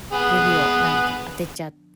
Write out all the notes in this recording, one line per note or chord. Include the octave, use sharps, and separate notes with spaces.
B3 G#4